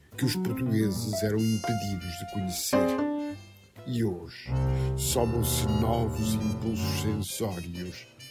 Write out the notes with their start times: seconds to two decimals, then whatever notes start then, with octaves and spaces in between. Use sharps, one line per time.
0.22 D3
0.34 F#3
0.50 C4
0.66 C3
0.81 G3
0.96 A#2
1.13 E5
1.64 F5
2.73 C4 G#4 C5 D5
2.98 D4
4.47 C2 C3
5.04 D#2 B2
6.14 F1 A2
6.76 F#2 D3